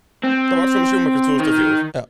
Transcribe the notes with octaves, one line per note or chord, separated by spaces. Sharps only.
C4
D#3